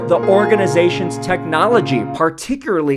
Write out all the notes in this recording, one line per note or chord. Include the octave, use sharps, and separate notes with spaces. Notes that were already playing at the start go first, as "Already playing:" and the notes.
Already playing: A#2 G#3 A#4
A#2 A#4
G#4
F4
G#4
A#2
C#3
C#3
C#3 F4